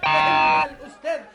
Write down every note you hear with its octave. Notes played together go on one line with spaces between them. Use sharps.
G5 A#5